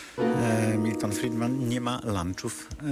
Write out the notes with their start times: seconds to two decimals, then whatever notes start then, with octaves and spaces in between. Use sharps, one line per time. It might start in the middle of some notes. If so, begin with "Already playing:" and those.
0.18 A#3 D#4 F4 F#4 A4 B4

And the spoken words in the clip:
Milton Friedman, nie ma lunchów